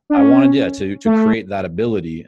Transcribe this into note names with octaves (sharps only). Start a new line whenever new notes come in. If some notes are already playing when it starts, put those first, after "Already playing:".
D4
C#4
A3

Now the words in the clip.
I wanted, yeah, to to create that ability.